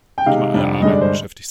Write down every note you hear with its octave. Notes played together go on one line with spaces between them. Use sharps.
G5
C3 D#3 G#3 D#4 F5
F2 C3 G3 D4
G2 D3 G#3 D4 D#5
D5
C5